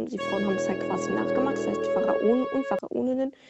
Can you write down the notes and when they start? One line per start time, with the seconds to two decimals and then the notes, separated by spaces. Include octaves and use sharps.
0.17 E1 C#5
1.30 A4